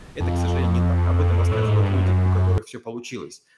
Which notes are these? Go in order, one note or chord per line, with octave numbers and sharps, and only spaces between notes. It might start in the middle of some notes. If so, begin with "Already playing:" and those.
F2
A2
G#2
G2
F#2